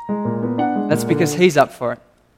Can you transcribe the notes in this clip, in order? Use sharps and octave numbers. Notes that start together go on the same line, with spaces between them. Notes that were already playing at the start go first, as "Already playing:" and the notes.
Already playing: A#5
G#3
A#2
B3
D4 F#5
G#3
A#2
D3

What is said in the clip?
That's because He's up for it.